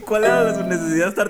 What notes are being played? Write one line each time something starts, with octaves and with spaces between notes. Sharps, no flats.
C3 F3 A3 G4 D#5 E5